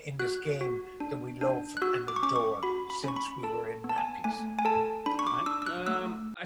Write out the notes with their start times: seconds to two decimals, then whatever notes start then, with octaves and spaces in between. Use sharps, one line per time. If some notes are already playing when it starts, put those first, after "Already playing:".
0.19 F#4 F#6
0.61 F#4
1.00 D4
1.41 D4
1.77 F#6
1.82 F#4 E6
2.08 D6
2.16 C#6
2.23 C#4 D6
2.36 C#6
2.63 F#4 B5
2.90 B5
3.04 C#4 C#6
3.16 B5
3.43 A4 A5
3.84 B3
3.89 A5
3.98 G#5
4.24 A3 G#5
4.59 G#5
4.65 A4 A5
5.06 D4 B5
5.19 C#6
5.27 D6
5.46 D4 E6
5.62 E6
5.66 F#6
5.87 A3 E6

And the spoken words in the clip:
in this game that we love and adore since we were in nappies. All right. Um, I